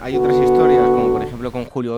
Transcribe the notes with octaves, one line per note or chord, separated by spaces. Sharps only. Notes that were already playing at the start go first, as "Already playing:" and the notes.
D3 B3 F#4